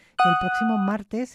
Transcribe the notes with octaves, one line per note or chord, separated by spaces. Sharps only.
F#5 D#6 F#6